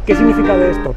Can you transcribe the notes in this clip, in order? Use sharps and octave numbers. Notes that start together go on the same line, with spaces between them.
F3 D4 F4
G2
G2 G4 A#4
G#3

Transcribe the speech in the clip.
¿Qué significa de esto?